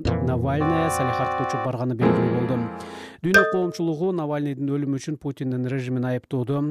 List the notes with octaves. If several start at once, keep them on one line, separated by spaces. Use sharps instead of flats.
F2 A#2 E3
C4 F#4 D5
F2 E3 G#3 A#3 C4
A4 D#5 D#6 G6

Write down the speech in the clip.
навальная салехардка учуп барганы белгилүү болду. Дүйнө коомчулугу навальныйдын өлүмү үчүн путиндин режимин айыптоодо.